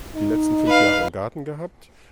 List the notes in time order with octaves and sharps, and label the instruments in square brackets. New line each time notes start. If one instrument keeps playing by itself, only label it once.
[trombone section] D#4
[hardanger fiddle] B4 F5